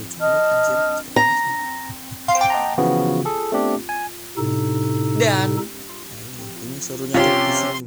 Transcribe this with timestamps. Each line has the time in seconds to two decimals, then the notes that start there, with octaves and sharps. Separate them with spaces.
0.19 D#5 A5 D#6 F6
1.16 A#5
2.50 D#5 F#5 A5 A#5
2.78 C#3 E3 F3 B3 F#4
3.25 G#4 A4
3.52 A3 B3 C4 D4 G4
3.89 G#5
4.37 A2 C3 D#4 A4
7.14 C3 C#4 F4 G4 C#5 C6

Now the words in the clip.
7 menit anjir. Cepet banget ya dan nah ini ini serunya tuh di sini